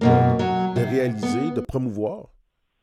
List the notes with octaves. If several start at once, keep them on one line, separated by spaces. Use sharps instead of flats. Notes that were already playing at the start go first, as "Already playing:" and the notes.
F#2 B2 A#3
F#3
C3
B3